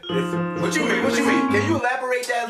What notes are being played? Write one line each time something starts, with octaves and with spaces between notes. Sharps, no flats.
F4
F3 D#4
F3
F3
A#3 C#4
A#3
C4
C#4
G#2 A#3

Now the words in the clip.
if what you mean, what you mean? Can you elaborate that?